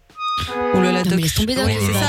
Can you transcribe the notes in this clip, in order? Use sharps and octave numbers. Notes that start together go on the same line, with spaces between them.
D#6
B3 G#4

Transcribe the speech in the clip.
Ouh là là, Non, mais Doc, laisse tomber, c'est ça.